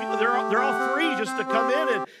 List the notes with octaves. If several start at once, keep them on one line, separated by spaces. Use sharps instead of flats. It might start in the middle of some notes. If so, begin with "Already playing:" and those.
Already playing: A3 G5
G4
A3
G4 F#5
C4
C4
C4 C5
G4 C5
C4 C5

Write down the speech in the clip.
they're, all, they're all free just to come in and